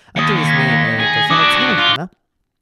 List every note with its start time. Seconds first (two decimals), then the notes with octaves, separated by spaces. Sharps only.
0.16 D#2 D#6 C#7
0.48 G#6 A#6 B6
1.00 G#4
1.30 D4 F#4 D6 D#6 C#7
1.51 F#6
1.78 F4